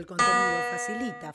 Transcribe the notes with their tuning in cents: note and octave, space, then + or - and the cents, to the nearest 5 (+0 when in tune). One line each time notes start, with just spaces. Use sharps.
B3 -35